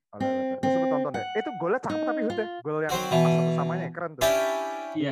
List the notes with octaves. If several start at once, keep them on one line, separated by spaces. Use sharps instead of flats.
C4
C4
F#5
D#4
F4
F#3 C4 F#4
B2 E3
C#4 D4 E4 G4 E5 A5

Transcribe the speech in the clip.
Oh, lah, lah, lah. Lu sempet nonton ya? Itu golnya cakep tapi Hut ya? Gol yang pas satu samanya ya, keren tuh. Iya.